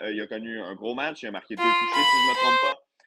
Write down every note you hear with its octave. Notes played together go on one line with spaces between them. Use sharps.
F4
B5
C5